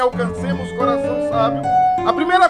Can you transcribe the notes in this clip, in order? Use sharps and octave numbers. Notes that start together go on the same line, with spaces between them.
F2
F2
A4
C#4
D4
C#3
F#5
F4